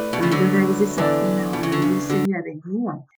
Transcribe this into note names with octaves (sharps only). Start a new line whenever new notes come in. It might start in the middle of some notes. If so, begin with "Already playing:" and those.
Already playing: A3 E4 B4 D5
B2
C#3 E3
D3 F#3
D3 E3 B3 D4 A4 D5
B2
C#3
D3
C#3
D3 F#4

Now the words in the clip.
de réaliser cette première euh, mini-série avec vous.